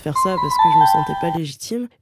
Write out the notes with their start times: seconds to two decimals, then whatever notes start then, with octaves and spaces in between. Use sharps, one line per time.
0.15 C6
0.37 B5
0.51 B5
0.59 A5
0.81 G5